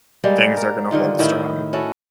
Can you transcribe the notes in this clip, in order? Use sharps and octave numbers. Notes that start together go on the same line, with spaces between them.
G3 G#3 A#3
A#4
G2 D3 D#3 F4
A2 D#3 E4 G5
C#4 E4 F#4 A4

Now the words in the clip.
things are going to hold strong.